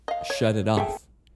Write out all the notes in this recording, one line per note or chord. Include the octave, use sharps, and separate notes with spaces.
D#5 F5
C#5
G#4 A4 E5 G5